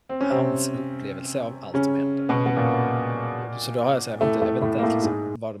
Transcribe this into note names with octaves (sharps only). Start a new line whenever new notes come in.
C4
C#4
C3 C4
C#3 C#4
B2 B3
B3
A#2 A#3
A2 A3
A2 A3
A2 A3
A#3
A2 A3
G#2 G#3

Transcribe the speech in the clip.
hans upplevelse av allt som händer. mm. Så då har jag så här, jag vet inte, jag vet inte ens liksom vad